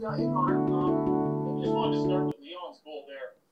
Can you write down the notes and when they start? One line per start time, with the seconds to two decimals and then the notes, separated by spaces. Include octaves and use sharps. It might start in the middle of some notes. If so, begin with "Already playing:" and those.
Already playing: A3
0.09 D3
0.18 B3 E4
0.28 D3
0.47 A3 D4 F#4
0.67 D3 D4 F#4
0.81 F#4
0.87 A3 E4 A4
1.07 A3 D4 F#4
1.26 D3
1.45 A3
1.65 A3 E4 A4
1.84 D3 D4
2.04 D3 D4 F#4